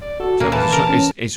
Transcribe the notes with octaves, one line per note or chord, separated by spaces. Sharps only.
D5
F#4 A4
A#2 A#3 C#4
E3 A5
A#4
C#4